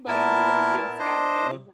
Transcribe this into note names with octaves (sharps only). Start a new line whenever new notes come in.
A#2 B3 E4 A#4 A5
D4 C5 D#5